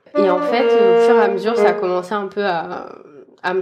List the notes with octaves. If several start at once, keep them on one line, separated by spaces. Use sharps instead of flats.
D4
D4
D4
B3
A#3
A#3
G#3